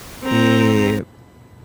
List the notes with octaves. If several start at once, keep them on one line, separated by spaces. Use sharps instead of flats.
C4 A#5